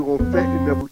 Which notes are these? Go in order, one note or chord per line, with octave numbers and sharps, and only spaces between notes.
F2 B3
C#4
C4